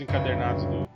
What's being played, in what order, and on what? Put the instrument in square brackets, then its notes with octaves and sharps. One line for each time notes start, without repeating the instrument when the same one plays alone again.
[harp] G1 C#2 F#2 C#5